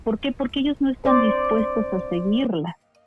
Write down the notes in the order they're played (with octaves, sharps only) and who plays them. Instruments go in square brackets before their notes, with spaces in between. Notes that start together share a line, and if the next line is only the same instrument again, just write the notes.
[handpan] C5 D5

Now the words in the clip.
¿Por qué? Porque ellos no están dispuestos a seguirlas.